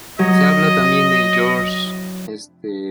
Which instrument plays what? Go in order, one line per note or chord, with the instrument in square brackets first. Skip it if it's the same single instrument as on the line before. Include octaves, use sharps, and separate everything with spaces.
[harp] F#3 [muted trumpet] D#5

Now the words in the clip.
Se habla también de George este,